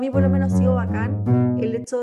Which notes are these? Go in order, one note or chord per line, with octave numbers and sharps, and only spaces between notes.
F#2
F#2
G#2
B2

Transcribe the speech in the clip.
mí por lo menos ha sido bacán el hecho